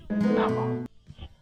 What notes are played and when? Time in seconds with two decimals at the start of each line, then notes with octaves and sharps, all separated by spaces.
0.10 G#3
0.21 G#3 B3 D#4
0.30 A3
0.49 B2